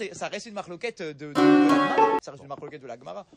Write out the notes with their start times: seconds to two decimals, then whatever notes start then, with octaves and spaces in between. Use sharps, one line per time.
1.35 C4 D4 F#4
1.69 C#4
1.98 A4